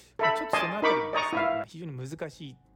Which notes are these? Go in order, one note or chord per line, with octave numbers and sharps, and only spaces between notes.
A4 E5 B5
D5 D#5 G#5 A5 C6
D#4 A#4 B5 C#6 D6
D5 D#5 A#5 C#6
E4 E5 F5